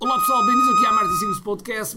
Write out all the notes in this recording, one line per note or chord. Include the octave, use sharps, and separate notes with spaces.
D#6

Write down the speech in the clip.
Olá pessoal, bem-vindos ao QI Marketing Secrets Podcast.